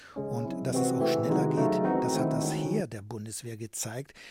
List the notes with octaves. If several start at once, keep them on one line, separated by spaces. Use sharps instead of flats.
C#3 G#3 C#4
F#3 C4 E4
C3 E3 C4 F#4
C#3 E3 A3
C3 D#3 G#3 D#4 F#4
C#3 F#3 A3 D#4
E3 C4 D#4 F#4
D#3 A3 C4 E4
D#3 G#3 C#4 F#4